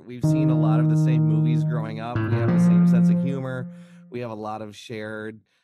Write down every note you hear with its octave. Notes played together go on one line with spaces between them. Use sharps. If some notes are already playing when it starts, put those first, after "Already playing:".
D#3
A2
A#2
F3